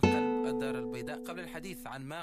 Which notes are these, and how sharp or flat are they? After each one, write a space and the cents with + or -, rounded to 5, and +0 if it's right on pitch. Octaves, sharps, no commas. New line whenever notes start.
B3 +0 A4 -10